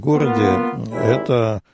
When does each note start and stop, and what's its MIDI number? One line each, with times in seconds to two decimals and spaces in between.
0.14 0.73 58
0.14 0.73 59
0.14 0.73 65
0.92 1.24 32
0.92 1.24 44
0.92 1.24 55
0.92 1.24 64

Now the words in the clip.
городе. Это